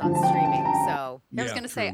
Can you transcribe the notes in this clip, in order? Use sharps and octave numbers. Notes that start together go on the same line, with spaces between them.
G2 D3 F3 A5
A5
G5
A5
A#5